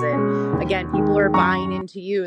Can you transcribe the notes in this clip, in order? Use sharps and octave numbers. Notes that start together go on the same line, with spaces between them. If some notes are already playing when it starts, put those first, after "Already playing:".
Already playing: B2 C#6
G#3 C#4
D#2
D#3 G#3
F#2 A#5 C#6